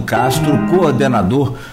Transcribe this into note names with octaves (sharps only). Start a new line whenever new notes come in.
G4
E4
D#3
D#4
G#3